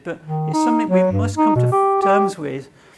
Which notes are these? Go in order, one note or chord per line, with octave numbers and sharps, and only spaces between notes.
D#3
D#4
F#3
G2
D#4
B2
G4
G4